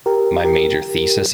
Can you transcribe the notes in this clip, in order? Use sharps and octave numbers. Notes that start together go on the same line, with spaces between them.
G4 A#4
G4 A#4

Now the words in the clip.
my major thesis.